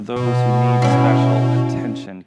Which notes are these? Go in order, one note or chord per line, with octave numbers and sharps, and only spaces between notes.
B2 B3
C#4 E4